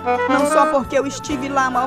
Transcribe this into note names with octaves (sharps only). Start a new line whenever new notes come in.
B3
B4
C4
D4
D#4